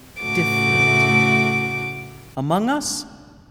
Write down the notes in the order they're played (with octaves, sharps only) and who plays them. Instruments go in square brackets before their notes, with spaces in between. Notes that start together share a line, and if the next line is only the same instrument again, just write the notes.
[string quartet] A2 C#3 A3 F#4 D6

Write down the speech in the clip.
different. Among us,